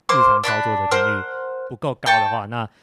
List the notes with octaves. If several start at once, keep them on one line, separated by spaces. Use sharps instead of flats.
A#3 C5 C6 D6
D4 B5 C6 F#6
A#4 C5 F#5
G5 A5 C#6